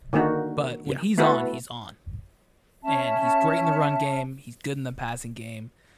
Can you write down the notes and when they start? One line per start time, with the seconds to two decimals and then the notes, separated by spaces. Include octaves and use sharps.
0.13 D3 D#3 A#3 D#4 F#4
1.18 A3 B3 E4 F#4 A4 B4
2.83 C#4 E5 A5